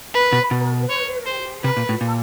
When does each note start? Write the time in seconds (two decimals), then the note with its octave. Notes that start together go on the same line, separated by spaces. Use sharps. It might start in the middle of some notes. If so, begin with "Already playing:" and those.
0.14 B4
0.33 B2
0.51 B2
0.90 C#5
1.26 C5
1.64 C3 B4
1.77 A#2
1.89 A2
2.01 A#2